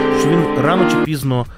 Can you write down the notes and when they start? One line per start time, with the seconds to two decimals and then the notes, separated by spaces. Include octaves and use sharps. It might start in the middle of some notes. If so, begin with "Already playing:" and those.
Already playing: D3 G#3 C4 G4
0.72 D#3 A#3 D4 F4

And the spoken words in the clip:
Що він рано чи пізно